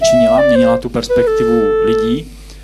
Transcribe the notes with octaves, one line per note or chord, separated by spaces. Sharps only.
E5
D5
C5
B4
A4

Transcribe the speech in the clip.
činila, měnila tu perspektivu lidí